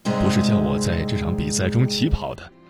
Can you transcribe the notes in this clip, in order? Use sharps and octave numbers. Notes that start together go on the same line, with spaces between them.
G#2 C3 G3 G#3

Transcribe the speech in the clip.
不是叫我在这场比赛中起跑的，